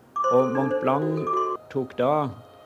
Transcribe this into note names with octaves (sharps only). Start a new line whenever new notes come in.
D6
C5 C6
A4
D4
C5
A4
F#4
A4
D6
F#4 C6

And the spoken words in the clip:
Og Mont Blanc tok da